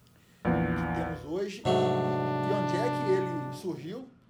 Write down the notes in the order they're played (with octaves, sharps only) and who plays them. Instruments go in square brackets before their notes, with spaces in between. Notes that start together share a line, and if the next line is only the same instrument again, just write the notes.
[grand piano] A#1 E2
[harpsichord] G#2 F#3 A3 [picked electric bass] C3 F3 [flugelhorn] D4